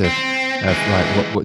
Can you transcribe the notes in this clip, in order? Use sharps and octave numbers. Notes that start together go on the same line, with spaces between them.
C4
E3 G#3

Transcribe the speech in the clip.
of of right what what